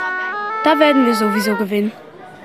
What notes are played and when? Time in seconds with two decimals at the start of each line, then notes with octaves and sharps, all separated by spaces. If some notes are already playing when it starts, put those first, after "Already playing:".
Already playing: F#4
0.33 G#4
0.50 A4
1.35 B4
1.44 C5
1.52 A#4